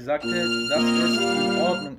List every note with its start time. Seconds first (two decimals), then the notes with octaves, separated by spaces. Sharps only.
0.24 A#2 F6
0.76 A#2 A#3 C4 D#5
1.16 G3 G4 F5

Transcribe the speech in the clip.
sagte, dass es in Ordnung